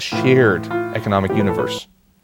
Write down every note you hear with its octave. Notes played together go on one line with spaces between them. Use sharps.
A2 E3 F4
F4
A2 F3 G4
B4
A4
B4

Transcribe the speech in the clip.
shared economic mm. universe.